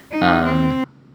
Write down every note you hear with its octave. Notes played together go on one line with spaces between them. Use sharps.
D#4
C4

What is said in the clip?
Um,